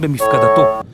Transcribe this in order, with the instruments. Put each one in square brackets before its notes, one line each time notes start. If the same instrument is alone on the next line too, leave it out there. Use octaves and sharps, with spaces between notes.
[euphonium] A2 [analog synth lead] C#5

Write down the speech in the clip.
במפקדתו,